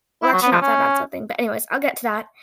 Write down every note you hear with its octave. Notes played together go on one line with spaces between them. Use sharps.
E4
F#3
B3
F3
C#4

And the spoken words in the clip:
Well, actually, not found out something, but anyways, I'll get to that